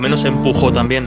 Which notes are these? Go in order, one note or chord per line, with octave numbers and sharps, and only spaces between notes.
G#3
D3 A3
F2 A#3